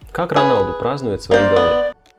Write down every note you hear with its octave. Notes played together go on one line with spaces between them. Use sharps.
G#4 B4
A#3 C5 D5
B3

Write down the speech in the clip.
Как Роналду празднует свои голы?